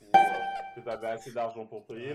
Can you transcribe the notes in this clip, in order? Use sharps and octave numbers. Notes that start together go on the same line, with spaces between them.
G5